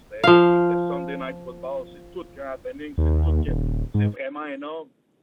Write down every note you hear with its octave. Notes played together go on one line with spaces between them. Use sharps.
F3 F5
D#2
D#1
G#2